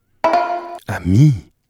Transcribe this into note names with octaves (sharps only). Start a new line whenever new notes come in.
E4
F4